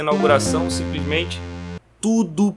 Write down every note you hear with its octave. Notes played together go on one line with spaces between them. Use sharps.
G3
F4
G#2
F2 C4
F2
F2